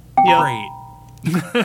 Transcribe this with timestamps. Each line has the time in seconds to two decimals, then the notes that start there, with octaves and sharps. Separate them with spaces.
0.17 G5
0.28 A#5
0.38 B5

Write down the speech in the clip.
Yep. Great.